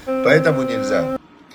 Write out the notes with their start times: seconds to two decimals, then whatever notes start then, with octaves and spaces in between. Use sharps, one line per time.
0.08 C4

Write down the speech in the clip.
Поэтому нельзя.